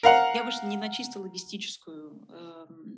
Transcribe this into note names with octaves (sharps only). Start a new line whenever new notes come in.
A#4 F5 F#5